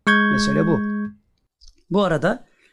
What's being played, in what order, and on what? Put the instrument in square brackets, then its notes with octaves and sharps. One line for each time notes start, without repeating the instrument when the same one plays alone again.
[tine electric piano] G#3 C#6 G6 G#6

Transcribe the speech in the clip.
Mesele bu. Bu arada